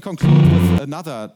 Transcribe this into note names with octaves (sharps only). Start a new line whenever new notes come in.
D3 F3
F#2